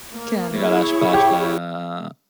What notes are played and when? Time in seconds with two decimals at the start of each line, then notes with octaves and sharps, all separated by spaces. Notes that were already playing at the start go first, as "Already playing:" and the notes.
0.13 A#3
0.56 E4 G#4 C#5
1.13 G4